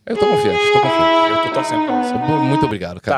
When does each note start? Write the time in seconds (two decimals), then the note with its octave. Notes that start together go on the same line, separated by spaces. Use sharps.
0.16 G#4
0.51 G#4
0.86 E4
1.55 D#4
1.89 B3
2.24 D#4